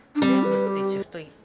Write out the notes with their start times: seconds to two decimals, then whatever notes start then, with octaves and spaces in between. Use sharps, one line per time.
0.15 D4
0.22 G3 C4
0.44 B4
0.67 G4